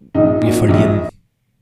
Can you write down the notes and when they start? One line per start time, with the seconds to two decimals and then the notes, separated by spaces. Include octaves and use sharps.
0.14 A#1 D#4
0.41 A#2 F#3
0.68 A#1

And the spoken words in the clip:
wir verlieren